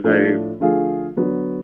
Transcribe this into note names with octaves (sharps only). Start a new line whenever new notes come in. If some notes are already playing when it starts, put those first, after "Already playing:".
A2 F3 A3 D4
D3 F3 A3 F4 G#4
D3 F#3 B3